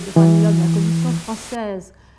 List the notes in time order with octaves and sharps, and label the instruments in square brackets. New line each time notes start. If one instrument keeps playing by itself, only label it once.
[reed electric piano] E3